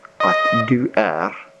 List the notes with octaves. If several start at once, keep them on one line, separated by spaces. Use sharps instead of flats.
D#5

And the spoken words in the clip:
at du er